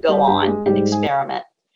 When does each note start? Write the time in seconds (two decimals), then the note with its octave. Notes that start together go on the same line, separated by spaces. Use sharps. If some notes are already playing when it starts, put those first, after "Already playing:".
0.08 G3 G4
0.27 G2 G3 G4
0.42 G4
0.47 G#3 G#4
0.66 G#2 G3 G4
0.92 G#4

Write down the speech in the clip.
go on and experiment.